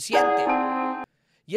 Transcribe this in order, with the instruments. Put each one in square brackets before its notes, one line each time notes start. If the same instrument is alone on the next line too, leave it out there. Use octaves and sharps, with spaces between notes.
[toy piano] E4 D5 F#5 [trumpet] G#4
[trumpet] C4 [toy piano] D#4 A5